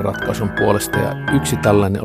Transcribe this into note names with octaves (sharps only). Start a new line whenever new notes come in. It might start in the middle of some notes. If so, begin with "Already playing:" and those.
Already playing: A1 A2 E6
F#6
A1 G6
E3 G#6
C#3 G6
D#2 G6
F6